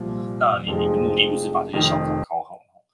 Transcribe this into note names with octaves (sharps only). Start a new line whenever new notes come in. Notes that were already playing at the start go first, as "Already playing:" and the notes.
Already playing: C2 A#2 F3
F1 F2 F3 G#3
F1 F2 D#3